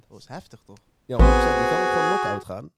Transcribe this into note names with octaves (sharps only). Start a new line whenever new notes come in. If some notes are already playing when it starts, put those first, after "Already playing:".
A1 B3 C4 F#4 G#4 C5